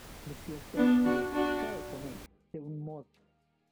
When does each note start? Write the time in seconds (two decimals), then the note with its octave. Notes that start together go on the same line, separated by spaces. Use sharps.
0.76 B3 D4
1.04 D4 F#4
1.33 D4 F#4